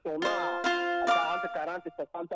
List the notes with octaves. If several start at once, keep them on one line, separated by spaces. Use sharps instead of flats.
F4 C5 F5
F4 C5 F5
D5 F5 D6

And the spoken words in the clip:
son art, à 40, 40 et 60